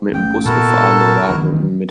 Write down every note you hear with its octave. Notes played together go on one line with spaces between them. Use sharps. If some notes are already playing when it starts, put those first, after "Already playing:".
A3 C#4 G5
A#2 B3 E4 F#4 A4 A#4
D#3 E3 D4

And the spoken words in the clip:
mit dem Bus gefahren oder mit, mit